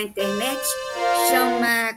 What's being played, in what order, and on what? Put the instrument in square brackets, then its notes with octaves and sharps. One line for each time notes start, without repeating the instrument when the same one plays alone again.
[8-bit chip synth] C5 D5
[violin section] F4 A#4 F5
[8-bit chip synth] B3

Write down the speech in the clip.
internet, chama